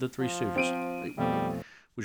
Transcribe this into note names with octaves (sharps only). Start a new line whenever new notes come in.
F3
C4 D7 D#7
B1 F2 G3 A3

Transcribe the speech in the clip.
the Three Stooges? Would